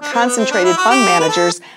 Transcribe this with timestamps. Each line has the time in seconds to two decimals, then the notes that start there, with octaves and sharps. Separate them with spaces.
0.02 D4
0.12 C4
0.25 B3
0.38 C4
0.51 D4
0.64 E4
0.77 F#4
0.90 G4
1.20 B4
1.29 A4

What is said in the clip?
concentrated fund managers